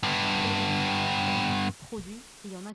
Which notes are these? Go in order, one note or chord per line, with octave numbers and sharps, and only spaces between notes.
G2 B3